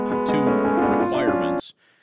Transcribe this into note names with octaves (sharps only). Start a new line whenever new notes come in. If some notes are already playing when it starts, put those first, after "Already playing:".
Already playing: G#3 B3
G#3 B3
G#3 B3
A3 C#4
A3 C#4
F4
B3 D4
F4
D4
C#4 F4